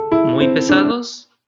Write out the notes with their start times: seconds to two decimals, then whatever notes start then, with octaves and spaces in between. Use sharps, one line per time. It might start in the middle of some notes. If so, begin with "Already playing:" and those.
Already playing: A4
0.12 E4
0.41 C4
0.69 D4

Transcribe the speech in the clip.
muy pesados,